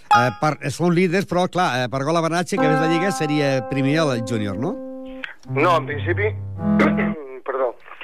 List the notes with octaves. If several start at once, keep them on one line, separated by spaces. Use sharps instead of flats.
G#5 D#6 F6
C4 C5
C3
G2
E3 G#3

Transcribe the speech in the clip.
Eh, per, són líders, però, clar, eh, per gol avanatge, que ves la Lliga, seria primer el júnior, no? No, en principi... perdó.